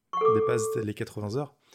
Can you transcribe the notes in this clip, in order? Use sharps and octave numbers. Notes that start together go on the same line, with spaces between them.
A4 F#5 C#6 D6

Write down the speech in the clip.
dépasse les 80 heures.